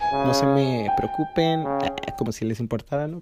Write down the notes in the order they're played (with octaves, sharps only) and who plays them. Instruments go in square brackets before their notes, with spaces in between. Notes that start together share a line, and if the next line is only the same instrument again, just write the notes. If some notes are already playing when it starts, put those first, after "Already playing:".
Already playing: [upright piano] G#5
[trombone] C#3
[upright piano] G5
[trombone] C#3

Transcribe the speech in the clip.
no se me preocupen, eh, como si les importara, ¿no?